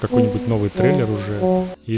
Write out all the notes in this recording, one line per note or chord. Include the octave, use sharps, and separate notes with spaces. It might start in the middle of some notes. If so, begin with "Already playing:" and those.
B3
F#3
F#3